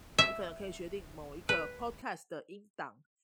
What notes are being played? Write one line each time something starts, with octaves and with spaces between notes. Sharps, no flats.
E5
B4